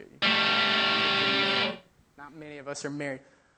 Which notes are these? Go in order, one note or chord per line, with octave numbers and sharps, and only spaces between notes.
G3 A3